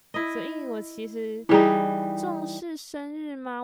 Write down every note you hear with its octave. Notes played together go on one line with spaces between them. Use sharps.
E4 D#5
E3 G3 D#4 E4 G#4